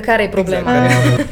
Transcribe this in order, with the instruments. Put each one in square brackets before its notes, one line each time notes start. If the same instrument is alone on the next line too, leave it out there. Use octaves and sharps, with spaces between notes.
[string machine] B2 D#5 A#6 [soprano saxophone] B3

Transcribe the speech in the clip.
care e problema? Exact, care e problema?